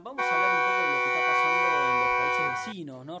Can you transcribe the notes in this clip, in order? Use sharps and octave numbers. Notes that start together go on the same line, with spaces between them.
F#4 B4 F#5 G5